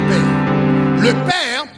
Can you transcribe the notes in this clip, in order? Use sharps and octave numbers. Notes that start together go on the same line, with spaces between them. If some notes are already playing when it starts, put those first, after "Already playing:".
Already playing: E2 D3 G3 C4
E2 D3 G3 C4
D3 C4